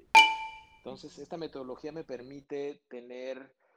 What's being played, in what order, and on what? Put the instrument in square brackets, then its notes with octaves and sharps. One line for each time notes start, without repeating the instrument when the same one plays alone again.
[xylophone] A5 D7 F#7